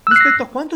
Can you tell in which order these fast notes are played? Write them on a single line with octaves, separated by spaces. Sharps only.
E6 F#6 C7 A#6